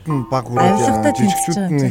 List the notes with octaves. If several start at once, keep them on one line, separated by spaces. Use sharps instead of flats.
E4 C6
A4 C5 G5
A5
G5
E4 G5
G5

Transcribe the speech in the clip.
нь баг хүрээд жижигчүүд нь